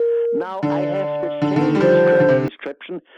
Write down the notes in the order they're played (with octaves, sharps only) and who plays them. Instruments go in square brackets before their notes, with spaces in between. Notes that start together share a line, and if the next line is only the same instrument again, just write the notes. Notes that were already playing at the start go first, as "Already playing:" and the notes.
Already playing: [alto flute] A#4
[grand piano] D3 [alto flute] D5
[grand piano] D3
D3
D#3
G3
[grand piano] F3 [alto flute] C5
[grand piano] D3
C3